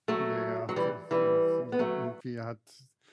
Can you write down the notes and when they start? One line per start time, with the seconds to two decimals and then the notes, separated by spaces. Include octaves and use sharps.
0.08 F#3 A3
0.69 F#3
0.76 E3 G3
1.11 E3 G3
1.72 B3
1.79 F#3 A3